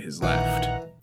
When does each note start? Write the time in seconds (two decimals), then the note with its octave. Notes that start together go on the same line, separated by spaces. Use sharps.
0.22 A#1 D#3 E3 F#5 A#5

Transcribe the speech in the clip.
his left.